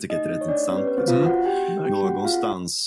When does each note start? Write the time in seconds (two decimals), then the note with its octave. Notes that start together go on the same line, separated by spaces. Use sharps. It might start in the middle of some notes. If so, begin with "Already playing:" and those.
Already playing: A3 G4
0.10 D#4 D#5
0.29 D#4 D#5
0.41 C#5
0.48 D4 D5
0.68 B3 C#4 D4 G4 C#5
0.77 B4
0.87 B4
0.97 C4 C5
1.08 F4 F5
1.26 F#4 F#5
1.46 G4 G5
1.85 G4 G5
2.04 F#4 F#5
2.24 C4 F4 G#4 F5
2.33 F#5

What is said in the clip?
tycker att det är rätt intressant. Liksom, mm, att någonstans